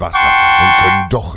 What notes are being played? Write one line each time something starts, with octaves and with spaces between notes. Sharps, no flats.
F#5 G5 A5 C6 C#6